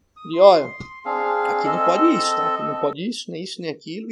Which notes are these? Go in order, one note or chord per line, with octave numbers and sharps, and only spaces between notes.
D#6
C6
C4 D4 G#4 F5
C4 A4 D#5 E6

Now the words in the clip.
de, olha, aqui não pode isso, tá? Aqui não pode isso, nem isso, nem aquilo.